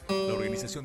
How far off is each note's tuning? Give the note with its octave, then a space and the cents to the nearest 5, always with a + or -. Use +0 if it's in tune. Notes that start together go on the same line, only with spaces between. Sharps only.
G3 -30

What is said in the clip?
La Organización